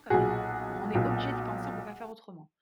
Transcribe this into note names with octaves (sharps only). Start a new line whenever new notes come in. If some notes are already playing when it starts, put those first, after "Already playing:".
B1 A#2 F#4 G#4
B1 A#2